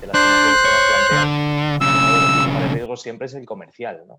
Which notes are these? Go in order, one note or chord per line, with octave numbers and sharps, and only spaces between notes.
D4 C5 F#6
C#5
D3
B1 C#3 E6